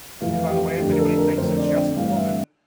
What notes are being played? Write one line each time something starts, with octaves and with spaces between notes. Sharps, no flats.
F2 E3 A3 F5
G4
F2 D3 A3 G4
A#4
A4
A#4
F2 D3 A3 C4 C5
D5
G5
G2 E3 A3 C4 F5
E5